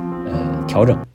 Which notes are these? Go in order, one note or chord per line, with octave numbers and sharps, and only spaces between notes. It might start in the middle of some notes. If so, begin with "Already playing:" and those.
Already playing: F3 C4
C4
D#2
C4
D#2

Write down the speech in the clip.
呃调整，